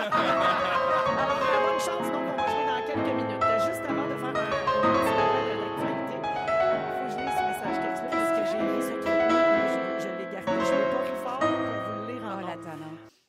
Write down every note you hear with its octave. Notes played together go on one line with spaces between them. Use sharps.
C3 F#3 C4 E4 D#5 D#6
E5 E6
C#6
D#5 D#6
C#5 C#6
C5 C6
D#5 D#6
C3 F#3 A3 D#4 C#5 C#6
D#5 D#6
C#5 C#6
C5 C6
G#4 G#5
F#3 C4 E4
G#5
A4 A5
A2 E3 G#3 C4 D#4
E5 E6
C#3 E3 G#3
D#5 D#6
C#5 C#6
C5 C6
A2 F#3 C4 E4 D#5 D#6
C#5 C#6
A4 A5
G#4 G#5
C3 D#3 G#3 C#4 E4
G#5
F#5
E5
F#4 F#5
D#3 G#3 C#4
F#5
G#5
F#4 F#5
F#3 C#4 E4
E4 E5
E3 G#3 C4
E4 E5
F#5
E4 E5
E3 A3 C4
F#3 C#4 E4 C#5
C5
C#4 C#5
A2 E3 C4 D#4 D#5